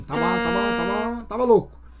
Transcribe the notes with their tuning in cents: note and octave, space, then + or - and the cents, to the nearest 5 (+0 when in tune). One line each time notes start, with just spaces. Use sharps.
A#3 +10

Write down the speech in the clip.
Tava, tava, tava, tava louco.